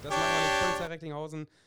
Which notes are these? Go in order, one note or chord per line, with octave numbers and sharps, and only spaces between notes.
D4 G4 C#5